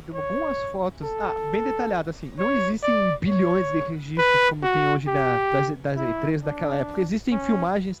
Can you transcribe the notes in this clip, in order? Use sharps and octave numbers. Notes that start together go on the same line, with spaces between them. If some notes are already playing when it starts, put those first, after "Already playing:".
C#5
A4
C#5
D5
C#5
B4
F#4
G4
E4
D4
C#4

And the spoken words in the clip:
de algumas fotos. Ah, bem detalhado, assim. Não existem bilhões de registros como tem hoje da, das, das E3 daquela época. Existem filmagens,